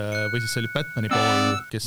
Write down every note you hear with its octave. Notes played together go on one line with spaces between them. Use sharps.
F#6 C#7
C4 D5 F#5 E6